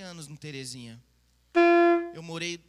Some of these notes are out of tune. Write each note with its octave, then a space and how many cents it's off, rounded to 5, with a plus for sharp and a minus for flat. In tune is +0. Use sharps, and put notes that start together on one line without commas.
F4 -30